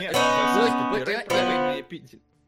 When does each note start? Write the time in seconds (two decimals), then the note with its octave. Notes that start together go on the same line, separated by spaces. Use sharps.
0.14 B3 C#4 D#4
1.30 F3 B3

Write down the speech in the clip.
Нет, это, Вася, ну, подбирай правильные эпитеты.